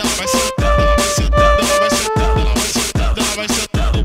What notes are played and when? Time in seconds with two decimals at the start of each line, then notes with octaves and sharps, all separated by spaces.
0.24 C5
0.60 D5
1.33 D5
1.68 D5
2.05 A4